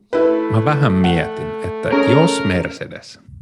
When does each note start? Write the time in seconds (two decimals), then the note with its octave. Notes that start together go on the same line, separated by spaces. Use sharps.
0.13 A3 E4 B4
1.04 F#5
1.92 C#4 G#4 A#4 C#5